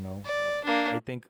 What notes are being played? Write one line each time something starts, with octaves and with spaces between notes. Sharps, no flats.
D5
A#3 D4